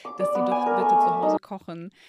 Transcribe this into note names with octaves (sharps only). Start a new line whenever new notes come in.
D6
D5
B3
G#5
A#4
A3
E5
D#4